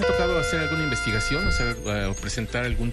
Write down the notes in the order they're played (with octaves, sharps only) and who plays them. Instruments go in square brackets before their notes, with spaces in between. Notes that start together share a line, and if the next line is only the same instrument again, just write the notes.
[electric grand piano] B4 [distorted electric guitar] F5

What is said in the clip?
ha tocado hacer alguna investigación, o sea, eh, presentar algún